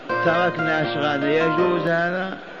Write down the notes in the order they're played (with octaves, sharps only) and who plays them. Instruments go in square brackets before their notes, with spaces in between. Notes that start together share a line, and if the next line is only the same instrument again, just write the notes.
[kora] A#2 A#3 C5
C5
D#5
F5
A#2 A#3 G5
F5
D#4
F4
G2 G3 C4 D#5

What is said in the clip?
تركنا أشغالنا. يجوز هذا؟